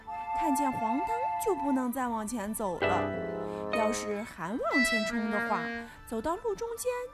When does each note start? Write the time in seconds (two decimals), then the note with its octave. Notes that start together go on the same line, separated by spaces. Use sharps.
0.07 F5 A5
2.82 C2 G2 D4 G4 G#4 B4 E5
3.14 F2 G#2
3.73 D#5 C#7
4.71 E5
5.10 A#3